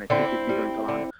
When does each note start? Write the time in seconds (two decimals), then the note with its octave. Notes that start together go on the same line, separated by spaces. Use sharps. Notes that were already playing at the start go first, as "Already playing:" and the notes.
0.10 D3 C4 E4
0.49 G3
0.88 D3